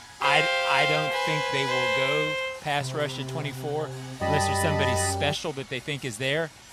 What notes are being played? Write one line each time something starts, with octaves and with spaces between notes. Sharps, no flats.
G4 C5 F5
B4 G#5
C5
C3
F#2 G3 D#5 A5 B5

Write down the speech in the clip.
I, I don't think they will go pass rush at 24 unless there's somebody special that they think is there.